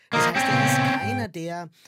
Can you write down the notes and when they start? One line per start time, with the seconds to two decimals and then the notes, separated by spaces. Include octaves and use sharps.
0.13 F3 A#3 A#4 D#5
0.36 C4 C#4 G5
0.50 A#2 C#3 B3
0.99 D2 G#2